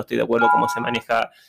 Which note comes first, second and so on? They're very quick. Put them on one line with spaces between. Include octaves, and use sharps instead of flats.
F6 G#5 B5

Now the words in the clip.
estoy de acuerdo cómo se maneja